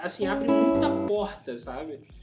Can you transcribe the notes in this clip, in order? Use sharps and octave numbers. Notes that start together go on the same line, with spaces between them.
C#4
C#4 E4
G2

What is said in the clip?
assim, abre muita porta, sabe?